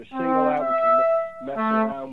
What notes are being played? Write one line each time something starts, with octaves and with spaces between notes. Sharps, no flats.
C4
E5
A3